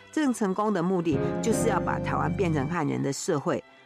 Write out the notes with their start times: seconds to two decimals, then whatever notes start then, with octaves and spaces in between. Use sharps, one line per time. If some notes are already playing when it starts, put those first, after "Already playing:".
1.12 C#3 F3 G#3
1.50 G1 F3 C4 D4